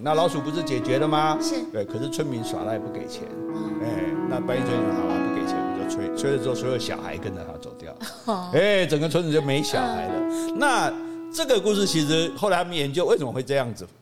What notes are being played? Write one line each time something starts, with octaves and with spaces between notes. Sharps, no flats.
C#4
D#4
D#4
E4
D#4
D#4
E4
E4
D#4
F#4
E4
A3
B3
B3
A3
E3
D#3
D#3
E3
F#3
F#3
C#4
B3
E4
D#4
B3
C#4
F#4
F#4
E4
B3
A3
B3
A3
B3
C#4
B3
G#4
F#4
E4
B3
C#4
C#4
C#4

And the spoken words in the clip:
那老鼠不是解决了吗？是对，可是村民耍赖不给钱。嗯，哎，那白衣吹笛人好啊，不给钱我就吹，吹了之后所有小孩跟着他走掉，哎，整个村子就没小孩了。那。这个故事其实后来他们研究为什么会这样子，